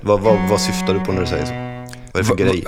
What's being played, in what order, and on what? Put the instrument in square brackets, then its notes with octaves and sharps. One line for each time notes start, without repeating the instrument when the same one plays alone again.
[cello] F#3
B2